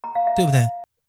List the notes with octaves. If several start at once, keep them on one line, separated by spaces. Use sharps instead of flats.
A#5
F5
E5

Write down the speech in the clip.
对不对？